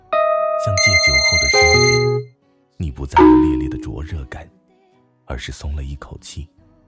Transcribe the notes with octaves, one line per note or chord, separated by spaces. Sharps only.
D#5 E5 D#6
C7
G#4 C5 G5
B2 G#4
D#4 F#4 A#5